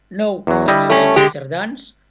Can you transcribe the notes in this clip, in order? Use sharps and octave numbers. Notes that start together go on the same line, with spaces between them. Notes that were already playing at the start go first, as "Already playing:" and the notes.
E2 F#3
G3 E4 D#5
A3 C#4
D3 G#3 G4